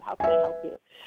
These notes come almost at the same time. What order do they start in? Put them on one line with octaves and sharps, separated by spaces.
G#5 E5 B4